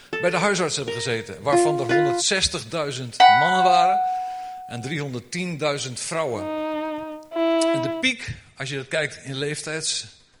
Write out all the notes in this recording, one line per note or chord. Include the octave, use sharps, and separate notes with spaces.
A4
A#4
F4
F4 B4
F#5 B5
D#4
E4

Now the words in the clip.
bij de huisarts hebben gezeten. Waarvan er 160.000 mannen waren en 310.000 vrouwen. En de piek, als je dat kijkt in leeftijds,